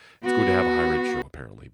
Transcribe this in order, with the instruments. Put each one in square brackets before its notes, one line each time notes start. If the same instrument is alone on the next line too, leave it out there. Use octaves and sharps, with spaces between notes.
[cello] B3 F#4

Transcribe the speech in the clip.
it's good to have a high rated show apparently.